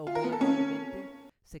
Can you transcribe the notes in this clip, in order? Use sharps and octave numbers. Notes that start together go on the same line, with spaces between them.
F4
A#4
B3
A4
C#4